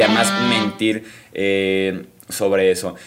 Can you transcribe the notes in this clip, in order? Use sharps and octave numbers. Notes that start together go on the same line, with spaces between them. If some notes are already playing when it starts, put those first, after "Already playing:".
G3
A3
G3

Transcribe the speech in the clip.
además mentir. Eh, sobre eso.